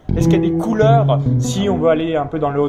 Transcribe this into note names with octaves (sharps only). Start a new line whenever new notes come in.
F1
E3
C#3
B2
B3